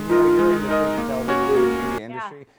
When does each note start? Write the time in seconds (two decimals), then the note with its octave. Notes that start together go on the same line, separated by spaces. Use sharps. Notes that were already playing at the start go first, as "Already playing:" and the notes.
Already playing: G#3
0.09 D#4 F4 A#4 D#5
0.39 G#3
0.69 D#4 A#4 D#5
0.98 A#3
1.28 C#4 F#4 C#5
1.47 G#4
1.57 A#3 F#4